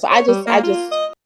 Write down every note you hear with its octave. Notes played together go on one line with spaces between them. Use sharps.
C#5
G3
A#3
F4
D#5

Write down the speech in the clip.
So I just I just